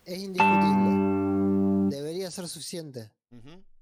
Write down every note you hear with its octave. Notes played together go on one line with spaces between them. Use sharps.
G2 G3 A5